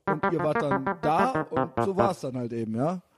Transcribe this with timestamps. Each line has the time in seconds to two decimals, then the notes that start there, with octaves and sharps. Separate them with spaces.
0.08 G3
0.23 G3
0.39 F3
0.55 A#3
0.71 G3
0.87 G3
1.03 A#3
1.19 G3
1.35 D#3
1.57 C3
1.77 A#2
1.99 A#2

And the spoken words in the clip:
und ihr wart dann da und so war es dann halt eben, ja.